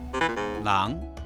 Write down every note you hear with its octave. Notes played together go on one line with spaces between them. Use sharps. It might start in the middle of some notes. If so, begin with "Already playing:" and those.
C3
E3
A#2
G#2